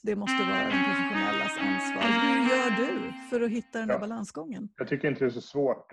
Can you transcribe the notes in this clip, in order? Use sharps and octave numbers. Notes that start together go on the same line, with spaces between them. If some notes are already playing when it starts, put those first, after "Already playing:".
C4
C#4
D#4
C#4
A#3
C4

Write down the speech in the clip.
Det måste vara de professionellas ansvar. Hur gör du för att hitta den här balansgången? Jag tycker inte det är så svårt.